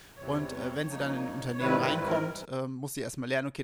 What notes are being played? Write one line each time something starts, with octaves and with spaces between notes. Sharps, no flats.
E2 C3 E3 G3 C4 C#5
A#2 F3 A#3 D#4
G#2 D#3 G3 C4 E4 B4
B4
A#4
E3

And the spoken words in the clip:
Und äh, wenn sie dann in ein Unternehmen reinkommt, äh, muss sie erstmal lernen, okay,